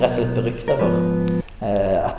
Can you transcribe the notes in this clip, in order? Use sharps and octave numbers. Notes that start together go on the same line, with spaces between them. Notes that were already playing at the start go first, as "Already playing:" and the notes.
Already playing: B2 F#3 B3 A#4
A#4
G#2 F3 B3 B4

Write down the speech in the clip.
rett og slett berykta for at